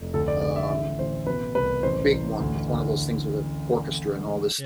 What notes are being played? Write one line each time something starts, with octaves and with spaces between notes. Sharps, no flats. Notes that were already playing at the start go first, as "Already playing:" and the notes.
Already playing: F1
D2 A4
D5
D2 D5
E5
A1 E5
A1 C5
B2 B4
C2 B4
A1 C5
A1
D2
D2